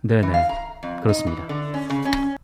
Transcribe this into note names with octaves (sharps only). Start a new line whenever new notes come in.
E3
F5
A#5
F2
D#4
E3
D3
C#4
C#3
C#4